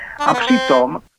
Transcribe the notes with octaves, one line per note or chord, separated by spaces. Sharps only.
D4
C#4
B3
A#3
C4